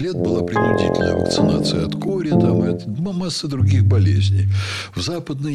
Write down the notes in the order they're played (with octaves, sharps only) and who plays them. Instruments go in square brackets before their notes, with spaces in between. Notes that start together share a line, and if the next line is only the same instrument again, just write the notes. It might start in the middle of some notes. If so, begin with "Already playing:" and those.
[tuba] F2
[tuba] F1 [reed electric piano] G#4 C6 G#6
[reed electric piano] G6
D#3 G#3 D4
[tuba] F2 [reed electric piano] A2 F3
[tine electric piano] G2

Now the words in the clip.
лет была принудительная вакцинация от кори там, и от массы других болезней. В Западной